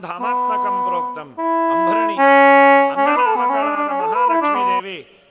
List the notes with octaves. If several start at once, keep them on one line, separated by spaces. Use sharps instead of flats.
B3
E4
C#4
C#4
D4
B4
A4
B3
C#4
D4
D4
C#4
A4
B4
E4
D4
B3